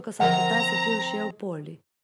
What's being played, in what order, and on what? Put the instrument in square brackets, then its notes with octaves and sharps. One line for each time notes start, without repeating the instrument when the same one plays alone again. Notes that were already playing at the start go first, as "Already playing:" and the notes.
[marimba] D3 F3 A#4 [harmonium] C4 [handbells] F#5 [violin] A#5